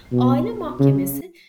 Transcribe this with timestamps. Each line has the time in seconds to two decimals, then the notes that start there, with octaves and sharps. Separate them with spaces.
0.12 B2
0.79 C#3